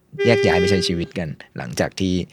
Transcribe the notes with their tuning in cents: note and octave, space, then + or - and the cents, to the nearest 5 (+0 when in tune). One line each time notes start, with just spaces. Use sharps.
G4 +30